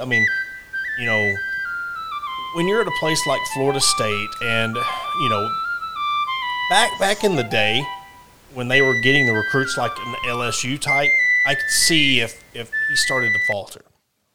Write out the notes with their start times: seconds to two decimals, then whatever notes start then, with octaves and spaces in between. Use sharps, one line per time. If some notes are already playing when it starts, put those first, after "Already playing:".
0.12 B6
0.28 G6
0.73 G6
0.85 B6
0.88 A6
1.04 B6
1.35 G6
1.65 F6
1.96 E6
2.12 D6
2.22 D6
2.27 C6
2.58 B5
2.89 B5
3.04 B5
3.19 B5
3.30 C6
3.35 B5
3.50 A5
3.65 G5
3.81 D6
4.11 E6
4.42 F6
4.73 D6
4.89 C6
5.04 D6
5.35 E6
5.65 F6
5.81 E6
5.96 D6
6.27 C6
6.42 B5
7.19 A5
7.34 F5
7.50 G5
7.80 B5
8.72 B6
9.03 B6
9.34 G6
9.65 F6
9.81 D6
9.96 C6
10.27 D6
10.42 E6
10.88 C7
11.03 C7
11.19 B6
11.49 A6
11.81 B6
11.96 C7
12.73 A6
13.03 B6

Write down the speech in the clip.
I mean, you know, when you're at a place like Florida State, and you know, back back in the day when they were getting the recruits like an LSU type, I could see if if he started to falter,